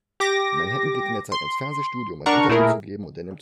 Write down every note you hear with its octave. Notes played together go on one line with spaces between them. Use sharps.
G4 D6 A#6
C6
D4 A#4 F#5 A#5 C#6
A#2 A3 E4 G#4 A#4